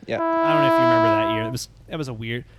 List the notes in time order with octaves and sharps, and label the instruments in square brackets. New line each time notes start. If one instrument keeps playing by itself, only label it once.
[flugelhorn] E4